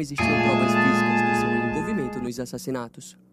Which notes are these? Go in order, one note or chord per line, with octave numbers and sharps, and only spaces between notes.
A#2 G#3 A3 G#4 A5